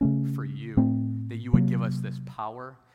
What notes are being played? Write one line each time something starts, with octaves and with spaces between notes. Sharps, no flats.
C#3 A3 C#4
A2 A3 C4
C3 F#3 A#3